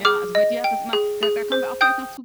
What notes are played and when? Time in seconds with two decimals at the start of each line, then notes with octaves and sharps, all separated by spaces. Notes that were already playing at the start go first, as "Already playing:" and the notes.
0.05 G#4 D6 F6
0.35 D#5
0.64 G5
0.93 G#4
1.23 G#4
1.52 C5
1.81 G5 D#6 G6